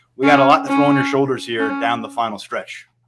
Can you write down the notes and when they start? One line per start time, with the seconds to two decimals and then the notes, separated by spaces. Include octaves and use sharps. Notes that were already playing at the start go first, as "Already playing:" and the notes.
0.23 C#4
0.68 C#4
1.60 C#4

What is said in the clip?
We got a lot to throw on your shoulders here down the final stretch